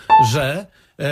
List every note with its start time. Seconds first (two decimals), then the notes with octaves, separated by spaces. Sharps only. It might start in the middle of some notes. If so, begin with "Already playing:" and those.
0.10 A5